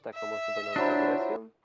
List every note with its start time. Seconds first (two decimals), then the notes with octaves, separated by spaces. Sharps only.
0.14 E5
0.76 F3 F#3 D4 E4 C5